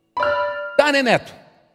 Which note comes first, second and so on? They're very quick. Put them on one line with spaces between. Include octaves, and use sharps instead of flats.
B5 D5 F6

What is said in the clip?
Dá, né, Neto?